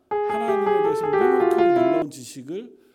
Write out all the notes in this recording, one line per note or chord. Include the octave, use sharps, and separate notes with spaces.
G#4
G#4
G4
G#4
A4
G#4
G4
F#4
F4
F4
E4